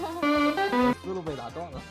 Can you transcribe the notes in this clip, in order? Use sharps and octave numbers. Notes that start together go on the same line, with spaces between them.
D4
G4
B3